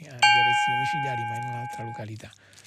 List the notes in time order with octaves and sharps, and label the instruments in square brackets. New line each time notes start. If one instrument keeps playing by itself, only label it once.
[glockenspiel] G#5 G6 C#7 D7 F7 G7